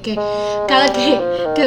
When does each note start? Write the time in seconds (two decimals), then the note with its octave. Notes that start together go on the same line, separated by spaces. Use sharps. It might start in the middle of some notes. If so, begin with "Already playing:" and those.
0.16 G#3
0.68 G3
0.94 G3
1.20 F3
1.38 F3
1.45 D#3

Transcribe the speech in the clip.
que cada que, que